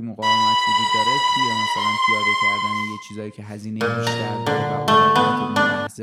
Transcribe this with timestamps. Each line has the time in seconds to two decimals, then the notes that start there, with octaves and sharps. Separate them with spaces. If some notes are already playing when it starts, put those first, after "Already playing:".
0.23 B5
1.79 C6
3.81 A#2
4.07 A#5
4.46 D3
4.88 A3
5.16 B3
5.56 D4